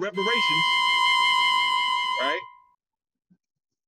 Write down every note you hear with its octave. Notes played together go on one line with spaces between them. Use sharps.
B5 C6